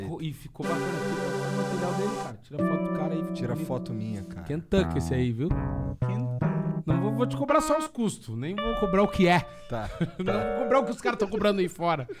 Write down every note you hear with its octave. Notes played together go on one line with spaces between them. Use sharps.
C#3 G3 G4 B4
F3 F#3 E4 D5
E2
F1 B1 C#3
B2
D#3 E3 F#3 G3
C3 C#4
D#4
D5
A#4 C#5 D5 F#5 E6